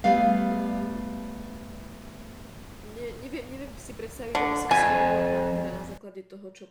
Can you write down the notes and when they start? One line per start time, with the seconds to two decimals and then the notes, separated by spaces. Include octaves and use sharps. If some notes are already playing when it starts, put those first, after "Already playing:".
0.04 G3 A3 B3 F5
4.35 D3
4.71 F2 G#5